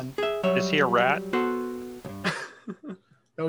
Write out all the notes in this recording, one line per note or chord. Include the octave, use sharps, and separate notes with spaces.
G#4 E5
F#3 G3 C#5 E5
B3 F#4 A4 C5
B1 G2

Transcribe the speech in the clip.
Um, Is he a rat? No,